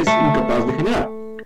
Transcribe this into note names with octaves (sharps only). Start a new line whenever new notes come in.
A3